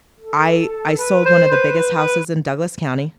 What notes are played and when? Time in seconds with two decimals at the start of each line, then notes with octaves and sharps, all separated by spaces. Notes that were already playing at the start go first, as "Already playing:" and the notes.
0.19 A4
0.98 B4
1.25 C5
1.51 B4
1.78 B4
1.97 B4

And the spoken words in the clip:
I I sold one of the biggest houses in Douglas County.